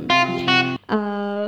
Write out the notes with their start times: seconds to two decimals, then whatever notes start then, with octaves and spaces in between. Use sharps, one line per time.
0.09 C3 F4
0.28 F3
0.47 C3 F#4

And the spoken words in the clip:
Uh,